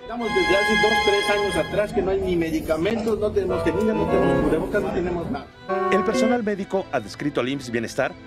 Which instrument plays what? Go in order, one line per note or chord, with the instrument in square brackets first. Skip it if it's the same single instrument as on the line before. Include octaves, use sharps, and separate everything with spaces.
[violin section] G#5 C6 G#6 C7
[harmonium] A#4 B4 D5 E5
A#4 A5
A#4 B4
E2 E3 D#4 B4 A5
D#3 F3 B3 C#5 F5
C#3 F3 C#4 C#5
[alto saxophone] G3 [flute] F#4 [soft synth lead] C#6
[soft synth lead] B3 [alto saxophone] C5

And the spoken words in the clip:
Estamos desde hace dos, tres años atrás que no hay ni medicamentos, no tenemos jeringas, no tenemos cubrebocas, no tenemos nada. El personal médico adscrito al IMSS Bienestar